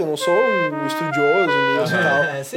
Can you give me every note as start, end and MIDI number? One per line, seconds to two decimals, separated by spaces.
0.22 0.67 72
0.72 1.08 63
1.12 1.44 77
1.47 1.77 71
1.90 2.29 91